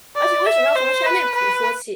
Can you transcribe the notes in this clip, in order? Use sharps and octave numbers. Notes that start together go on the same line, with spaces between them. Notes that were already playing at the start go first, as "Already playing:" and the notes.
D5
E5
C5
B4
B4